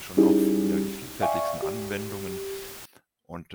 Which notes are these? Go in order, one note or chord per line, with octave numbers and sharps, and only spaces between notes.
G3 C#4 D#4 E4 G4 G#4
D5 E5 F5 G5 G#5 C#6
G4